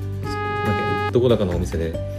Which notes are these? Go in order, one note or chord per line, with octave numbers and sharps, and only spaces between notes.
G#4